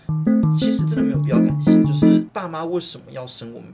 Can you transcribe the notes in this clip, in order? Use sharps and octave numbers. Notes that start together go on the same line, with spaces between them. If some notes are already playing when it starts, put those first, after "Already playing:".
D#3
A3 C4
D#3
A3 C4
D#3
A3 C4
D3
F3 A3 C4 D#4
D3
F3 A3 C4 D#4
D3
F3 A3 C4 D#4